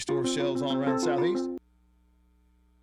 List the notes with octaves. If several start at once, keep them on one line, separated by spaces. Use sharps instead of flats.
F4
C4
F4
C4
C4
C4 A4
F4
F4
C4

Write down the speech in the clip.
store shelves all around the southeast.